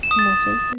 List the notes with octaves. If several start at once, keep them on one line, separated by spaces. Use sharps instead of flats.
E7
D#6
A6